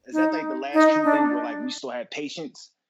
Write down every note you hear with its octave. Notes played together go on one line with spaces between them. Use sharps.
D#4
D#4
D4